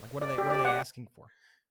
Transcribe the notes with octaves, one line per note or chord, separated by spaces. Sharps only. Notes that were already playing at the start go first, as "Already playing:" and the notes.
D5
G4
D5
F#5